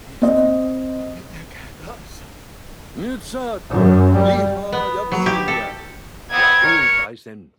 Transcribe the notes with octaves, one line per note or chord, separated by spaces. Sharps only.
C4 D#5
F#2
G3
B3
F#3
G4
A4
B3 C4 G#6
A#4 C#5